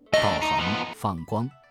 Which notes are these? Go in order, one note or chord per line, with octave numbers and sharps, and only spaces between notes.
A3 D4 D#5
D#4
F3 B3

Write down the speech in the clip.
道恒、放光